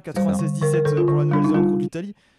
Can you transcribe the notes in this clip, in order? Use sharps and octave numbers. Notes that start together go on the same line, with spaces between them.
G3 C5
D3
D3 A#4
A#4
D3 A4
F4
D3
G3 D4
D#4
G3 F4